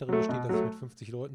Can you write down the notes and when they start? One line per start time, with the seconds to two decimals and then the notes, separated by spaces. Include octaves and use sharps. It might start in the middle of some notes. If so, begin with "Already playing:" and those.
0.09 F#3 A3
0.29 B2
0.49 F#3 A3